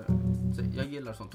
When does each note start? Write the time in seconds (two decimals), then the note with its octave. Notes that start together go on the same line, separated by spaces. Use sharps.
0.08 E2 A#2 F#3